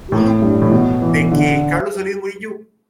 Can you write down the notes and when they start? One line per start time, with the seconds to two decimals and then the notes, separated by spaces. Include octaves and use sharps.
0.12 A2
0.42 G2
0.62 A2
0.71 B2
1.02 E3
1.32 D3